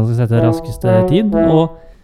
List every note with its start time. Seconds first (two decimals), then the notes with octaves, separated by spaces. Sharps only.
0.36 E3
0.84 F#3
1.33 E3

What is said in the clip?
han skal sette raskeste tid. Og